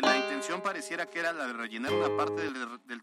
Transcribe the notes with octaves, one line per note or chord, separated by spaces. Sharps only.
G#3 G4
G#2 C6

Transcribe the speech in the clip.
la intención pareciera que era la de rellenar una parte del,